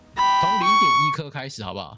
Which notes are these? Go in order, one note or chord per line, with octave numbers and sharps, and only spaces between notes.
G5 B5
C#6